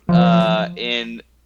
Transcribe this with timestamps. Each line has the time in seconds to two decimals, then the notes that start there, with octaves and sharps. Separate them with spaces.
0.09 F3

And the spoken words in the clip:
uh, in